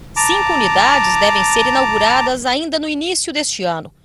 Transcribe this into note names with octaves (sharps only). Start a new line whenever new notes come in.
A5 A#5 D6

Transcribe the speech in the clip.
Cinco unidades devem ser inauguradas ainda no início deste ano